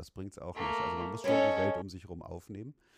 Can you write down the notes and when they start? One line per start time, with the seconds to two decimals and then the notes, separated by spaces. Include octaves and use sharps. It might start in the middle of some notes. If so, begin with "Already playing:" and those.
0.55 A3 A#3
1.24 C#4 A4 C#5 D#5